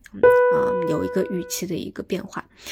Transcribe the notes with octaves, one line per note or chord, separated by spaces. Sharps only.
B4